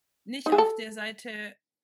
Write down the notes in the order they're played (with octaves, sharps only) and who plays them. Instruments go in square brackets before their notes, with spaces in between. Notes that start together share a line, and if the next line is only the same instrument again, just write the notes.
[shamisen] D#4
G#4
A4